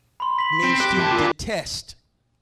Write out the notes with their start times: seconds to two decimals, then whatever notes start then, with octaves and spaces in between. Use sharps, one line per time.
0.20 B5 C6
0.39 B6 F#7
0.63 C4
0.80 G4 F#6
0.97 F#2 A5
1.11 F4 A#4 D6